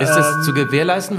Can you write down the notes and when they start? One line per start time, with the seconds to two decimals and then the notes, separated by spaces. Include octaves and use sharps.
0.08 C#6 F#6 G6